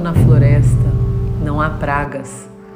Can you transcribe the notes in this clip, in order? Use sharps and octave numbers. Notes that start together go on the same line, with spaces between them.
F1 A#1 C3